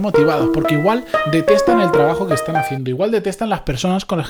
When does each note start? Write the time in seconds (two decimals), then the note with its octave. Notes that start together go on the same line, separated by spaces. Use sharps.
0.14 A#4
0.40 E4
0.65 E5
1.14 D#5
1.48 C#5
1.68 F4
1.93 A#4
2.31 D#5
2.55 G5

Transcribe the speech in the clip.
motivadas porque igual detestan el trabajo que están haciendo, igual detestan las personas con las